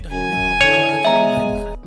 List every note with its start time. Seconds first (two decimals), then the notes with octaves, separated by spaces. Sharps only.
0.12 F#2 G#5
0.61 D3 E3 C#5
1.05 G#3 B3 E5 A#5